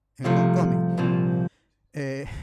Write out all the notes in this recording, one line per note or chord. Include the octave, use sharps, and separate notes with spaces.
C2 C3 F3 A3
C2 A#2 F3 C4